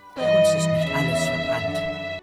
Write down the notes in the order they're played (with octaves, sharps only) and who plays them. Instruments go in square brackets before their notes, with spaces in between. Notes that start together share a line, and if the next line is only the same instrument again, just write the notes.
[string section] G2 E3 D#5
E2 C#3 E3 E5
F#2 D3
E5